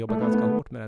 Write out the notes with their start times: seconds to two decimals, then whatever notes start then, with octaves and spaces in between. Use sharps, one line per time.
0.09 A3
0.21 B3
0.33 B3